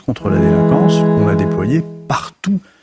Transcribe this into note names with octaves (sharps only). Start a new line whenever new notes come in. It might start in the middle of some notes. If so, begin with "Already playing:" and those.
E3 G#3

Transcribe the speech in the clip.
contre la délinquance qu'on a déployé partout